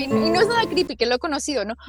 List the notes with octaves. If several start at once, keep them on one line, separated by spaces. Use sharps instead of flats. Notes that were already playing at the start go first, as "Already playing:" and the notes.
C3 A3
D#3
F3